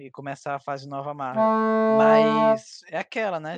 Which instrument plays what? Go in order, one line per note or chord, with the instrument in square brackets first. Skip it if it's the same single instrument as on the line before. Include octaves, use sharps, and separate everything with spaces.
[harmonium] A3